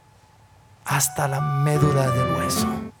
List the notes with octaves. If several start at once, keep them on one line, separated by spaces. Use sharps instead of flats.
F#5
D6
B2 F#3 C#4 F#4 D6
F2 C3 G3 D5 D6
A3 F#4